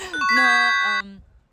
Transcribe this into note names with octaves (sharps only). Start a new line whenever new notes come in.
F#6
C#6
B6
G#6
G6